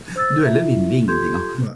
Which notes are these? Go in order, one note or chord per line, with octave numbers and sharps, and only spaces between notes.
C5 E6 A6
E4 F4 E5
F4 G4 A4 C6 G6 G#6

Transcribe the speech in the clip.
Dueller vinner vi ingenting av. Nei.